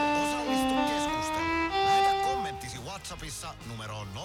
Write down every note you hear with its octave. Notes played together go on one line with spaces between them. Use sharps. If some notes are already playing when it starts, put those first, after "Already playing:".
Already playing: D4
C4
D4
D#4
E4
G4